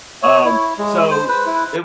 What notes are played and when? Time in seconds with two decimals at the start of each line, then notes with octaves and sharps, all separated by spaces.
0.23 C#5
0.45 E4
0.79 G#3
1.11 C5
1.29 B4
1.46 E4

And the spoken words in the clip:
Um, so it